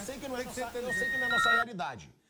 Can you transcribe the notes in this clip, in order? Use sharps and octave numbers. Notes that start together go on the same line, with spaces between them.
A#6
F6
E6
F6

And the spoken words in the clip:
sei que não é nossa, eu sei que não é nossa realidade,